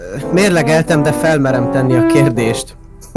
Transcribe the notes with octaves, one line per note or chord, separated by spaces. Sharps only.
D3 E3 A3 A#3 C4
A#3
A#2 B3 D4
C#3 F#3 C4 C#4
E4
G#1 C#3 F3 G4 A#4 C5